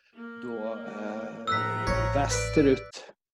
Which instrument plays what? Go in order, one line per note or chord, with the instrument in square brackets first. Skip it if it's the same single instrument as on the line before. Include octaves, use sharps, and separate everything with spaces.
[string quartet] A#3
[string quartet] A2 F3 A#5 [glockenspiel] E6 F#6 B6
[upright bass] A1 [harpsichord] C#5
[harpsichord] B4 [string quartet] D5